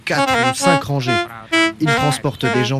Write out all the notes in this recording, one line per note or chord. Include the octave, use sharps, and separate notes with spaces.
C#4
C4
A#3
C4
C#4
F4
E4
A#3
C4
A#3
G#3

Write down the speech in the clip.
4 ou 5 rangées. Ils transportent des gens